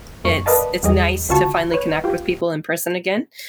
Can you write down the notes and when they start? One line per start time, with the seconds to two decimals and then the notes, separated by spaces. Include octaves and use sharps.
0.24 F#2 A#3 C#6
0.46 A#4 B4 D5 D#5 F5 A5
0.83 E2 G3 G#4 D#5
1.29 C#2 D3 F4 F#4 A5 C#6
1.71 B4 C#5
2.04 F4 G4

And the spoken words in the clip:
it's it's nice to finally connect with people in person again.